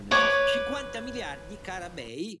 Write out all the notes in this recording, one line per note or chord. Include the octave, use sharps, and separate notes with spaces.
B4 C#5 D6